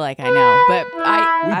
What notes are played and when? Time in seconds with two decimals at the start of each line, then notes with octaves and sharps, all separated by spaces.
0.24 B4
0.95 E4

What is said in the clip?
like I know, but I. I-